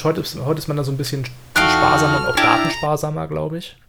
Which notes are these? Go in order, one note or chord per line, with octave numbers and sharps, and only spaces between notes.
E2 D#4 F#4 A4 F5 G5 F6 F#6
D4 E4 G4 A5 A#5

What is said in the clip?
Heute ist, heute ist man da so ein bisschen sparsamer und auch datensparsamer, glaube ich.